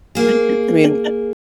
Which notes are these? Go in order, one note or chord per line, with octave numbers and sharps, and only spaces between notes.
A#3 G#4